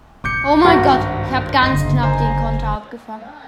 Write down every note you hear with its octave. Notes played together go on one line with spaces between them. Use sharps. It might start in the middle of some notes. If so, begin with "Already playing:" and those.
B1 D6 G6 C#7
G#1 G2 F#4
F#1 D3 D#5 C6
C5 G#5 A#5